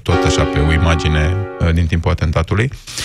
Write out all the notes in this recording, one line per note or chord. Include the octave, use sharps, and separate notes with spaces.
C#4 F#4 G4 A#4 G5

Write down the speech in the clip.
tot așa pe o imagine uh, din timpul atentatului,